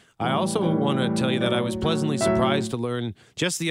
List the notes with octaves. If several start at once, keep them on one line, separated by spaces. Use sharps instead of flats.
A2 E3 G3
A2 E3 G3 C#5
A2 E3 G3
A2 F#3 D5
A2 F#3
A2 F#3 E5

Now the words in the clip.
I also want to tell you that I was pleasantly surprised to learn just the